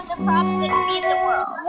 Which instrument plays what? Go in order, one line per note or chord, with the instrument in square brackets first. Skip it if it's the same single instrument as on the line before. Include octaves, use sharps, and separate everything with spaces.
[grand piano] G2 [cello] F#4
[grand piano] C6 C#6 B6
[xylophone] E5 F#5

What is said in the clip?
of the crops that feed the world.